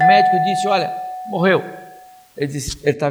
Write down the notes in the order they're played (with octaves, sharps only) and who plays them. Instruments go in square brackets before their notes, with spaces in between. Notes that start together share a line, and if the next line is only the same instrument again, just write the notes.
[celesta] F#5 A6